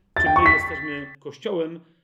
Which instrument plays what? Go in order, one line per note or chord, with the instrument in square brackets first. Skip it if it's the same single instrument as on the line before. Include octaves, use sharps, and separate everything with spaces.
[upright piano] A6
G5
C#6
B6